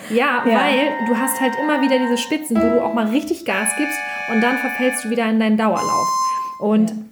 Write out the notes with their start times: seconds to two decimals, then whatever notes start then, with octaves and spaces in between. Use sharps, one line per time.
0.22 C#4 C5 F#5 A5 A#5
2.55 E4
3.48 D5 F#5 G#5
5.75 C6